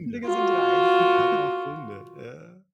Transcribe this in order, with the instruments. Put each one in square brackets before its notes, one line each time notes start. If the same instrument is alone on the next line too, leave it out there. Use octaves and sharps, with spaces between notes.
[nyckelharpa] F4 F#4